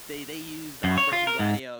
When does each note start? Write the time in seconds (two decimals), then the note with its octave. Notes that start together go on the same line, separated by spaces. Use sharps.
0.84 F#2
0.98 C#5
1.13 F4
1.27 A#4
1.39 G#2